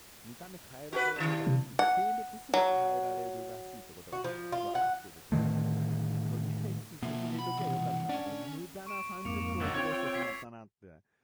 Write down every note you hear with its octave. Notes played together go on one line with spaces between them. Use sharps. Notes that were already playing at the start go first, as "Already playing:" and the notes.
F#4 G#4 B4
G2 D#3
C3
F#5
F#3
F#4
F3
F4
F#5
A2 D3 D#3 A3
B2 F3 A#3 G#4 E5
F#5 B5
C3 E3
C#4 D4
D3
C#6 D7 E7
F2 G#2 A#3 D6 C#7 F7
D#3 F#3 F#4 E6 A6
C4 F4 C#5 G5 F7
G#6 B6 C7